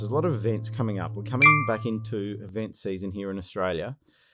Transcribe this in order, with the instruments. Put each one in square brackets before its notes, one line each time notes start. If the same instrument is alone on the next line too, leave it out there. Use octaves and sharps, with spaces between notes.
[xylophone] D6 C7 D7